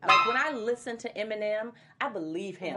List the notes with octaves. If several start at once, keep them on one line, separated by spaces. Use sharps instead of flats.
C6 D#6 E6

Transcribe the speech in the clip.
Like when I listen to Eminem, I believe him.